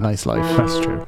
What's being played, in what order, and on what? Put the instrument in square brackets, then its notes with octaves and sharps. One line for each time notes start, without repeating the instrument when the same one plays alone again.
[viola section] E3